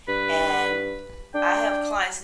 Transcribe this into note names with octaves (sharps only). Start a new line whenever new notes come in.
G2 B4
D4 G5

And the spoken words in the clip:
and I have clients